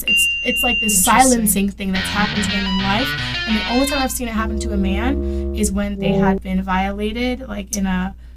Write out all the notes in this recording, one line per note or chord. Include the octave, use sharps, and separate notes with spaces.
F7
F2
D2
F#2
A#3
B5
B2
D3
B2
F4
F#3
C5
C5
C#2
E3 G3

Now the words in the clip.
It's it's like this Mm. Silencing thing that's happened to them in life. And the only time I've seen it happen to a man is when they had been violated, like in a